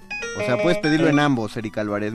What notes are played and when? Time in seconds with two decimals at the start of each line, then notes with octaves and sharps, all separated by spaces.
0.11 G#5
0.22 A#4
0.40 G#3
0.59 G#3
0.84 G5
0.99 C#3
1.13 D6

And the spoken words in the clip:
O sea, puedes pedirlo en ambos, Eric Álvarez.